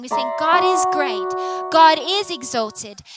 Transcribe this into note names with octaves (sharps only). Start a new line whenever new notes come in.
D5 E5 A#5 C6
F#4 B5